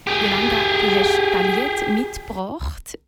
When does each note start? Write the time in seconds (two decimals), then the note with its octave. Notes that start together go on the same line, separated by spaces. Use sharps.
0.07 G4 G#4